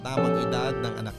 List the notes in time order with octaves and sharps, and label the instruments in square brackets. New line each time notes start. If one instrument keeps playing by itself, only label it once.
[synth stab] B2 F3 B3 [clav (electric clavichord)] C#4 [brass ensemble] G4 [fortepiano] A4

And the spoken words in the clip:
tamang edad ng anak